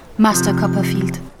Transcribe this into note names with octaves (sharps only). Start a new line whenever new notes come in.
C3 F3